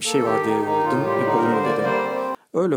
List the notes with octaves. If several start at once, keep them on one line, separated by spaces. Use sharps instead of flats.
A#3 A4
D#3 G4
D#3 D#4
D#3 D#4
A2 F4
G3 G4
D3 D#4
A#4
D3
C5
A#3 D5
G3 C5
C4